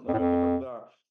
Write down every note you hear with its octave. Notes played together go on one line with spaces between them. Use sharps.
F2
A2
F2